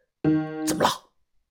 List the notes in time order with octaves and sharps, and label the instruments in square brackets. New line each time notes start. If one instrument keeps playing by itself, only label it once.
[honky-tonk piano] D#3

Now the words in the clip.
怎么了？